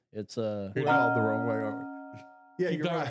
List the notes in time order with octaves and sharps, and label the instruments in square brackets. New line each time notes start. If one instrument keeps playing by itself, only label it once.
[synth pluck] C#4 D#5 [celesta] F#5 A#5 F6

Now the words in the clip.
it. It's uh, We're now. all the wrong way, aren't we? Yeah, Keep you're talking, right.